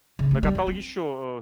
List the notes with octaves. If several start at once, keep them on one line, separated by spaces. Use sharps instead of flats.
C#3
A3
G3
F3
C4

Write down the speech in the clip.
Накатал еще